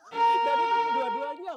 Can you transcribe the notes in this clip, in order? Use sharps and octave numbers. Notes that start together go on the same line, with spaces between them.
A#4